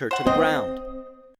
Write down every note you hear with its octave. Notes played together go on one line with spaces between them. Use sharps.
C5 F#5
C4 D#5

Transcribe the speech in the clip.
her to the ground.